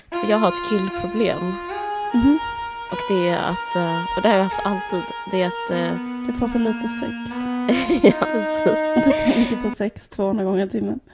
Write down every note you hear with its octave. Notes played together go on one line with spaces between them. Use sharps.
F4
F4
G#4
A#4
B4
A#4
G#4
A#4
A#4
B3
A#3
B3
F4
D#4
B3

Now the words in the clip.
För jag har ett killproblem. Mhm. Och det är att, eh, och det har jag haft alltid, det är att, eh, Du får för lite sex. ja precis. Du tänker på sex 200 gånger i timmen.